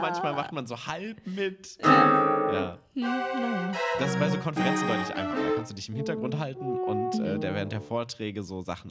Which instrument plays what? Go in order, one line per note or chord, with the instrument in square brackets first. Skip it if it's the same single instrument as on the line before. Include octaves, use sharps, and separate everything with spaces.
[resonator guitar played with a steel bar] D3 D#3 G#3 C4 C#4
[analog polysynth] G4 C5 F#5
B4 C5 E5 G#5 A#5 B5
C2 F#3 A#4 G#6
F#3 D#4 G#4 G5 D#6 A#6
D4 E5
C4 D#4 A4
[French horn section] A3
F#4
D#3
D2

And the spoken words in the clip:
Manchmal macht man so halb mit. Ja. Ja. Hm, naja. Das ist bei so Konferenzen deutlich einfacher. Da kannst du dich im Hintergrund halten und äh, der während der Vorträge so Sachen